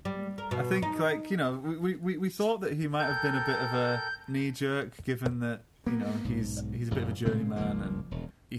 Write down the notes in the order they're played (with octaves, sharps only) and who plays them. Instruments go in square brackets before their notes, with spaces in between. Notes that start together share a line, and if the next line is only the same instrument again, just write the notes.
[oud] G3
A#4
B2
D#4
[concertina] A4 A#4 G5 [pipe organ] G6
[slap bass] A#3 B3
B1 G#2
A1 F#2 C#3
A#2 C#3 G#3 C4
F#1 C#2 F3 A#3
E1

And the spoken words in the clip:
I think, like you know, we we, we thought that he might have been a bit of a knee jerk, given that you know he's he's a bit of a journeyman and he